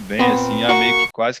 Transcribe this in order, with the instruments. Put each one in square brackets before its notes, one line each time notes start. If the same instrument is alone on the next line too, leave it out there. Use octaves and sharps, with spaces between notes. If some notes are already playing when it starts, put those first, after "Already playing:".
[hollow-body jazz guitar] A#2 B3 C4
[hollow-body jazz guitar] A#3 F#4 [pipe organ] C#6